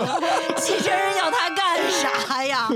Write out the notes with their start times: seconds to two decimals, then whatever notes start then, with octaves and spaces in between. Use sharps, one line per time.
0.21 D#4 E4 C5 C#5
0.85 G#4 D5 F#5 A#5 G6
1.18 G5 C#6 E6 F6
1.77 C#5 E5 F5 G#5 A5 B5
1.91 G#4 C#5 A5 A#5 C6 C#6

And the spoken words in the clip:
汽车人要他干啥呀？